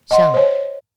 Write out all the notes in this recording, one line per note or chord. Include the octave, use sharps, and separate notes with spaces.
D#5 F#5 C6
C5 C#5